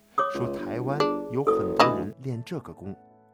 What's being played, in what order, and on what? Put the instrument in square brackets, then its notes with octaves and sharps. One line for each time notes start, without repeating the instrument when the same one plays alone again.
[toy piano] C#5 D6 D#6
[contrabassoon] C#2
G1
[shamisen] D4 [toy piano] G#4
[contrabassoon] F#1 [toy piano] A4 D#6
[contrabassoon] D2 [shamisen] E3 D#5 A5